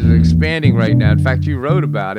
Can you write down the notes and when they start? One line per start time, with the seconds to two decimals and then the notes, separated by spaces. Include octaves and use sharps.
0.01 A#1 E2 A#2
0.64 A#2 F3 G3
0.87 B2 D4
1.04 F#2 D3
1.69 D3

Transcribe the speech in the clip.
is expanding right now. In fact, you wrote about